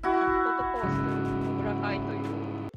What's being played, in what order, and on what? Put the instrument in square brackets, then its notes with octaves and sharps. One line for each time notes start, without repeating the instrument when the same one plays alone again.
[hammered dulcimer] E4 F#4
[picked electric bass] G#2 C#3 F#3